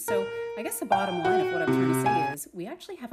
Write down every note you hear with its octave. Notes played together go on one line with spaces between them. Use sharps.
A#4
G5
F#4
C3
G#5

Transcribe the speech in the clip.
So I guess the bottom line of what I'm trying to say is we actually have